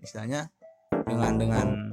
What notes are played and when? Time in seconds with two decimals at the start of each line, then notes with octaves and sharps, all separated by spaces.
0.92 E3 G3 A3 A#3 C#4 D4
1.07 A2
1.22 A1 A2 G#3 F#4 B4 G#5
1.55 C2 G2 B2 C5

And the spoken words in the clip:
Istilahnya dengan dengan